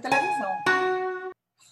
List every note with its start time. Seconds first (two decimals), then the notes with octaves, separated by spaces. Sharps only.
0.11 G#5
0.66 F#4